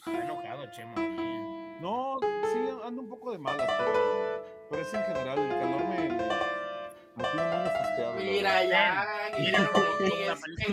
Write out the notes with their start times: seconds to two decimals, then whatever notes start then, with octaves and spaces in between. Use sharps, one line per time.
0.07 E4
0.14 F4
0.96 E4
1.18 E4
2.22 G#4
2.43 A4
3.47 D5
3.59 E5
3.68 D5
3.79 B4
3.87 A4
3.94 B4
4.73 C5
4.94 E5
5.15 C5
5.36 G#4
5.50 F4
5.63 E4
5.78 F4
5.98 E4
6.10 F4
6.19 C5
6.30 D5
6.41 D5
7.20 C5
7.24 D5
7.38 E5
7.52 F5
7.65 E5
7.75 F5
7.84 E5
8.49 E5
9.33 E5
9.54 D5
9.75 D5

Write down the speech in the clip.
Está enojado, Chema, oye. No, sí, ando un poco de malas, pero, pero es en general. El calor me, me, tiene muy nefasteado. Mira, ya, Guillermo qué